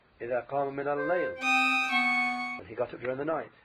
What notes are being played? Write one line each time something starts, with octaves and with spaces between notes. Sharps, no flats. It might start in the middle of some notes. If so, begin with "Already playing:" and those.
C5
C4 G5 D#6 E6
B3 C#6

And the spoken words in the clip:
إذا قام من الليل, when he got up during the night.